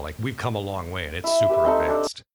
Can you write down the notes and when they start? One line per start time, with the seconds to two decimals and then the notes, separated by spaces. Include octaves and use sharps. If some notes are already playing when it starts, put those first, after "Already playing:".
1.24 E4 E5
1.49 G4 B4 E5
1.64 C4 D#4 A4
1.87 D4 A4 D5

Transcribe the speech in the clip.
Like, we've come a long way and it's super advanced.